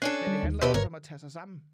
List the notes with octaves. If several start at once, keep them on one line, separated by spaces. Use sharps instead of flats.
C#4 D4 A4 F#6 C7
G3
D#2 D#3
B2 G4 B4 C5 E5
G#1 A#4 B4 C#5